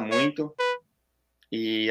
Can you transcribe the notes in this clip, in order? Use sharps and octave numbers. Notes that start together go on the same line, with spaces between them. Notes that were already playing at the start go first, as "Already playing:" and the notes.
C#5
B4